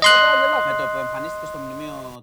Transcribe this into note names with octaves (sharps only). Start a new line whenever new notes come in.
D#5 C6 F#6